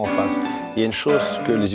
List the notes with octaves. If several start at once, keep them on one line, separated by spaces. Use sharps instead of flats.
G3 B3 C#4 D4
A5
G3 G#3 B4 D5 D#5 F5
D3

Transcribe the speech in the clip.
en face. Il y a une chose que les